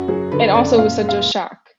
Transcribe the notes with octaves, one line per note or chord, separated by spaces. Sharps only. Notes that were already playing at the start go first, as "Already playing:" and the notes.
Already playing: F#2 F#4
F#3 G#4
D3 B4
F#2 D5
A#2 F5
G#3
F5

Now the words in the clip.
and also it was such a shock.